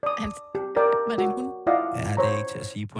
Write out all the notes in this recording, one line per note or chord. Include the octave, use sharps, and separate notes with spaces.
D5 D#6
G4
A#4 D5 G5
F#4
E4 F4 D5 D#5 F5 F#5
C5 C#5 A#5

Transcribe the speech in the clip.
Han, var det en hund? Ja, det er ikke til at sige på.